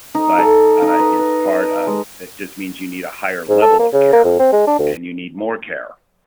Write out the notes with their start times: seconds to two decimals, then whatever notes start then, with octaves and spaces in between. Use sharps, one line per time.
0.15 D#4
0.38 A4
0.82 D#4
1.00 B4
1.19 B4
1.45 D#5
1.87 G#3
3.49 G#2
3.62 A4
3.79 A#3
3.93 C#3
4.13 A#3
4.24 F2
4.39 C4
4.53 G#3
4.68 D4
4.79 D2